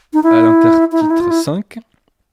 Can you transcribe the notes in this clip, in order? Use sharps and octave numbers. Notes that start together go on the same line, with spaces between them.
D#4
E4
E4
D#4
E4
F4
E4